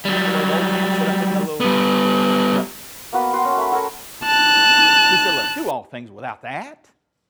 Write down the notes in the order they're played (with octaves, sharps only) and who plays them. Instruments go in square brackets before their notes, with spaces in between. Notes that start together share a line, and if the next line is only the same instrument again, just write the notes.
[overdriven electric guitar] F#3 G3
[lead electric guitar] G3 B3
[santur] A#3 B3 F#4 B4
F#4 G5 C6
C#4
A3 B5
F#4 A4 A#4 C#5
[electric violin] A5 F#6